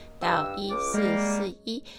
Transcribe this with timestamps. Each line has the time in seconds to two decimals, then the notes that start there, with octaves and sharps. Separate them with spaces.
0.22 G2 G5 E6
0.70 C#2 D6
0.94 G3 G#3 A#3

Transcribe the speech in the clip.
到一四四一，